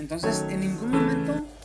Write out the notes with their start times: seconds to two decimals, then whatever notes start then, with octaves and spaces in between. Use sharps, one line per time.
0.23 D#3 F#3 A3 C#4 C#5
0.93 C#3 E3 A3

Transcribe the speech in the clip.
Entonces, en ningún momento